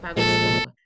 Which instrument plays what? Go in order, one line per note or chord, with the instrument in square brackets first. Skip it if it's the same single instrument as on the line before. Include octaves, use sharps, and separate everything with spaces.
[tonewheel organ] A#2 F3 G#3 [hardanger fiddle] A4